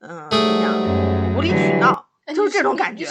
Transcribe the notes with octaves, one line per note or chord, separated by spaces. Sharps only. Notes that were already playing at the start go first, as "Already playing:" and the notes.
G#2 F#3 G3 A3 G#4 G5
F#2
D3 E3 F#3 G3